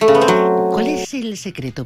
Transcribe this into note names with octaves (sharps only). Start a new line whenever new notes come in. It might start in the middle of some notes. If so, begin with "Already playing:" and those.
A3
C#3
B3
C4
F#3